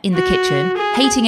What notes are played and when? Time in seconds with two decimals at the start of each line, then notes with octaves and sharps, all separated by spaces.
0.14 F#4
0.77 G#4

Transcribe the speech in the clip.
in the kitchen, hating